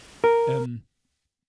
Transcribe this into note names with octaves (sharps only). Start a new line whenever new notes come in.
A#4